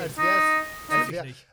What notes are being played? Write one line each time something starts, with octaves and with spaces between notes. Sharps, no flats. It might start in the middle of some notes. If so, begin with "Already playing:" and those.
D#4
D#4